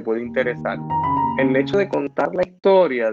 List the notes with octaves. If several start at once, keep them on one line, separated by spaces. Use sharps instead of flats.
D#2
D#3
D#2
D#3
F2 A#5
C#3 B5
A#5
D#2
C#3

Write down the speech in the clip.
puede interesar. El hecho de contar la historia,